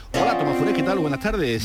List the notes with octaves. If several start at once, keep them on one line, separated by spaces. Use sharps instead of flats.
C4 C#4 F4 G#4 D5 D#5 F#5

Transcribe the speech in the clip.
Hola Tomás Furés, ¿qué tal? Buenas tardes.